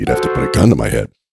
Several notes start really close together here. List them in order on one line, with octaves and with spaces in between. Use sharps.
F#5 A4 C5 F#4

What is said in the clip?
You'd have to put a gun to my head.